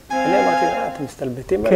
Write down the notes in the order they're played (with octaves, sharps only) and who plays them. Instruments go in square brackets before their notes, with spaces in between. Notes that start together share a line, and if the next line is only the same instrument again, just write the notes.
[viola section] C4 F5 [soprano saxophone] G#5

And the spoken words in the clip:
אני אמרתי, אה, אתם מסתלבטים כן.